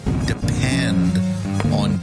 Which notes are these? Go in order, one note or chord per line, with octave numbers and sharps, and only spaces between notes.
G#1 C#2 F#2 B2
G#1 F2 A#2 D3
D#1 D#2 F3 C#4
F#3
G2
D2 D3 A#3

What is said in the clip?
depend on